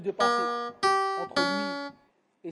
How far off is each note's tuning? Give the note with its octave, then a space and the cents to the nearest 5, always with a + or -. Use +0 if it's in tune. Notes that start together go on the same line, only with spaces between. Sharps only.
A#3 +40
G4 -15
C#4 +35